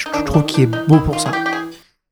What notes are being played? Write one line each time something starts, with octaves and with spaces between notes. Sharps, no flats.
D#4
D#3 D4
C#3
D3 D4
D#3
E3 D4
D#4
D#3 E4
F4
G#4
D#3
E3 G4
G4
G#4